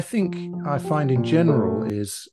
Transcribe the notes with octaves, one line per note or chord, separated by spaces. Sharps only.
F3
F3
G4
A#2
A3